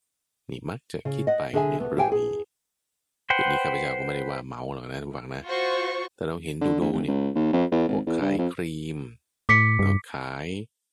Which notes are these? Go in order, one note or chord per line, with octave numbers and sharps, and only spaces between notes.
C#3
D#5 F#5
D3 G#4 E5 G#5
B3
E4 G4 C#5 F5 G5 G#5
G#4
B4 C5 F#5 G5
F4 F#4 C5 C#6
D3
D2
F1
C#2
D#2
F2
E2
G#1
E2
G2
F2
A2 D6 B6 C#7
G2